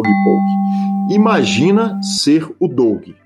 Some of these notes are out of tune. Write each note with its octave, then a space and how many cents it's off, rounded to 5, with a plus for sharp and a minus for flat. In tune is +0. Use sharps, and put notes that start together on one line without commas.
G3 +5